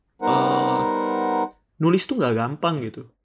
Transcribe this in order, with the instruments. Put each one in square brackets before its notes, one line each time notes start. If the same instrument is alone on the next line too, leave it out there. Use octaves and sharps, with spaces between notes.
[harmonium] G3 B3 D#4 A#4 C5 F#5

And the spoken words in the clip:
eh nulis tuh nggak gampang gitu